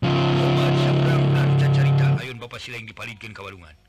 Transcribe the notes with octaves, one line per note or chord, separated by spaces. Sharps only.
C#3 F3